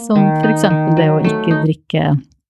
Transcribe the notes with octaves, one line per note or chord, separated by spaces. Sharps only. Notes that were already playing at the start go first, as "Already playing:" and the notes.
Already playing: A#3
D#3
D#4
D#3
F#3
A3
D#4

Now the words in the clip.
Som eksempel det å ikke drikke